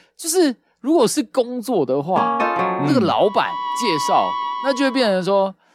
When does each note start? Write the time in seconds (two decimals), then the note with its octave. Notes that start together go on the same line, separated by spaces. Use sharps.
2.16 A#3 C#4
2.40 D#4 F4 A4 D#5
2.56 F3 F#3
3.17 B5 C#6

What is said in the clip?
就是如果是工作的话，那、嗯、个老板介绍，那就会变成说，